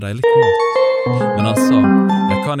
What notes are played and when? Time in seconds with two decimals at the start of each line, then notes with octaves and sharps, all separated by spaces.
0.24 A#4
0.42 A5
0.60 C#6
0.76 C5
1.06 B2
1.21 G#3
1.40 D#5
1.57 C4
1.84 G3
2.10 A5
2.31 C5